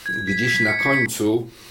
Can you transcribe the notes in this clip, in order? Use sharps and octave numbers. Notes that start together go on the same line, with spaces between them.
G#6
B6
B6
B6
C#7
C#7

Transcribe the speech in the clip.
gdzieś na końcu